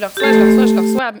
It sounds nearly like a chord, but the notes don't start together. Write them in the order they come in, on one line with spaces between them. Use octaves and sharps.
G4 A4 A3